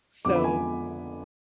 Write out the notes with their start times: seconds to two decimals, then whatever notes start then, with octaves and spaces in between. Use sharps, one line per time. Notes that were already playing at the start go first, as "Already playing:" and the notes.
0.25 F2 D3 F3 B3 D6
0.36 B5
0.44 G#5